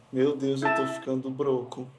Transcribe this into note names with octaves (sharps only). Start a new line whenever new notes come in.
E4 E5 A5